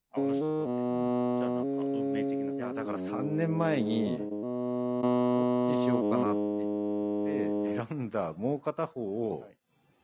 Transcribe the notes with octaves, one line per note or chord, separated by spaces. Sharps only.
C#3
D#3
B2
C#3
B2
C#3
G#2
F#2
G#2
B2
G#2
G#2
B2
B2
G#2
B2
G#2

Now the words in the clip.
あ、同じところで。うん。じゃあなんか、運命的ないや、だから3年前に、どっちにしようかなって言って、選んだもう片方をはい、